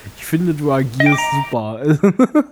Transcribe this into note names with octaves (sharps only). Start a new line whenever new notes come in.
D#5
G5
D6
A#5